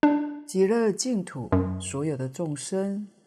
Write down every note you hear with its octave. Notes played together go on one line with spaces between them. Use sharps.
D4
F#2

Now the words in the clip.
极乐净土所有的众生，